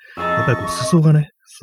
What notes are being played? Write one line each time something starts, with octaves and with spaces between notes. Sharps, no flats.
F2 G#4 D#5 A#5 C#6 E6 A6